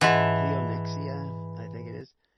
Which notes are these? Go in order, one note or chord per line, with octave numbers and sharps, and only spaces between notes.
G#2 E3 D#5 F#5 A5